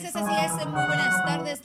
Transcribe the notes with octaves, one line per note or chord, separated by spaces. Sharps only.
G#3
F#3 G#5
E3
E3
D#3
C#3 F#5
D#3
F#3
F#3
E3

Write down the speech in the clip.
Gracias, así es. Muy buenas tardes.